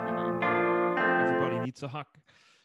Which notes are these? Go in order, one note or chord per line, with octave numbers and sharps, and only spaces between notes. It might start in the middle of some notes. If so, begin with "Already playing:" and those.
Already playing: A#2 F3 A3
F3 A#3 D4 F4
F3 A3 C4